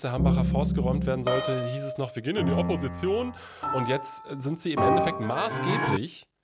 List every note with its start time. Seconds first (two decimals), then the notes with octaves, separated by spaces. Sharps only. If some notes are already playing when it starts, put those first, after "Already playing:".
0.17 C#2 F3 G3
1.27 D#5
2.37 F2
3.63 A5 E6
4.77 F#1 G4 D#5 G5 C#6
5.22 A3
5.36 A2
5.51 C3 A#3
5.67 B2 E3 F#3 G#3 A#3
5.82 C#3 B3 G#4 A#4 A5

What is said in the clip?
der Hambacher Forst geräumt werden sollte, hieß es noch, wir gehen in die Opposition. Und jetzt sind sie im Endeffekt maßgeblich